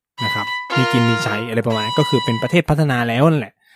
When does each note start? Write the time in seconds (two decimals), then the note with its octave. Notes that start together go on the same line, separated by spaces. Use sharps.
0.18 B5
0.69 F4 A#4
1.70 B5